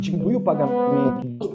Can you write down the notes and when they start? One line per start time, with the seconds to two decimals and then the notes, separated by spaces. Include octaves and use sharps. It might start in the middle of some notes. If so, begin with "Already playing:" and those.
Already playing: G3
0.20 B4
0.49 G#3 B3
0.78 C5
1.05 G3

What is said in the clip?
diminui o pagamento